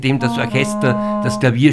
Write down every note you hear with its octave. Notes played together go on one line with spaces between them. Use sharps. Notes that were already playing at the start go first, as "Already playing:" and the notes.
A#3
G#3